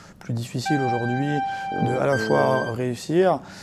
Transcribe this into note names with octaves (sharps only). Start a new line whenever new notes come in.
G5
F#1
A2 G6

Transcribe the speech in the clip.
plus difficile aujourd'hui de à la fois réussir